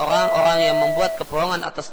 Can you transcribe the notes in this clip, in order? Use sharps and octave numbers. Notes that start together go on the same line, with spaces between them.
D#5
E5